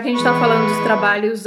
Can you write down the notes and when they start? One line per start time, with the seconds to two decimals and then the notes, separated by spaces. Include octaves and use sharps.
0.15 E3 G#3 B3 B4 C#6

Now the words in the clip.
que a gente tá falando dos trabalhos